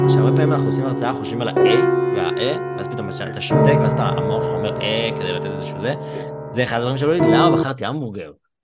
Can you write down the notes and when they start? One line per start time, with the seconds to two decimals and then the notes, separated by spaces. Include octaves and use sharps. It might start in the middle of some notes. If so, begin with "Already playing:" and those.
Already playing: C#2 C#3 F3 F#4
1.56 F#4
1.66 F4
3.50 D2 C3 D#3 D#4
7.19 D#2 D#3 F#3 E4